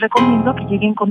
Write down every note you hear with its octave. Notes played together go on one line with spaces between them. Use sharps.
B1 E2 C4 G#4 B5 C6